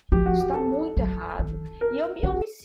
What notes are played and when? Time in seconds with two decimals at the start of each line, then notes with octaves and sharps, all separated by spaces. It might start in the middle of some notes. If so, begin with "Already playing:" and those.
0.12 F3 G4
0.26 F#4
0.40 G4
0.54 A4
0.97 F#3
1.39 D#3
1.81 A#4
2.23 C#3 F#4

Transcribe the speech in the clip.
isso está muito errado. E eu, eu me,